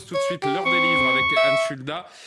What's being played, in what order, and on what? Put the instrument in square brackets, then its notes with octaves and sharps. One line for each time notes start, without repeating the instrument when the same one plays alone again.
[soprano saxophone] C#5
G4
[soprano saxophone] C4 [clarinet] C#6
[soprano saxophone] E5